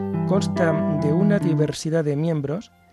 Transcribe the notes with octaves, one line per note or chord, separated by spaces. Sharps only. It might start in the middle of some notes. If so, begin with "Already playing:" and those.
Already playing: G2 G4
E3
G2
G3 E4
G2
E3
E2
D3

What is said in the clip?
consta de una diversidad de miembros,